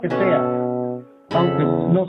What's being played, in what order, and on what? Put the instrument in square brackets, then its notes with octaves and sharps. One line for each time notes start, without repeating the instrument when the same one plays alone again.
[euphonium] B2 [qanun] C#4 A4 B4
[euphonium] F2 [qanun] C#3 A4 B5
[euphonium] E2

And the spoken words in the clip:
que sea, aunque no